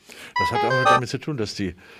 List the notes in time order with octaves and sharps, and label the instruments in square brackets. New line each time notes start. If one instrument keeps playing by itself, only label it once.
[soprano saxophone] B5
G#4
C5
[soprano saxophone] A4 [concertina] D5 G5 D#6